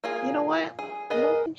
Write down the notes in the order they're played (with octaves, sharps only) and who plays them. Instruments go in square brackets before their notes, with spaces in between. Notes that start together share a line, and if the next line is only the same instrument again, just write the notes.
[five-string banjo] A#3 F4 G#4
G#4
[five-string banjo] B3 G#4 D#5 [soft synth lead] A#4